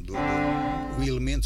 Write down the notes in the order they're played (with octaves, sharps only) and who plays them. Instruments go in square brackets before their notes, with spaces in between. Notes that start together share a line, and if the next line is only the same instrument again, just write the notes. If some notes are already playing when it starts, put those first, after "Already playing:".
[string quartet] D3 [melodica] C4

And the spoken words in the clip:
do, do o elemento